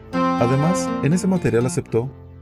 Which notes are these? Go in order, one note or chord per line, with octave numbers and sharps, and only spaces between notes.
F3 C4
F4
F3
A#3
F3
F4
F3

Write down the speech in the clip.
Además, en ese material aceptó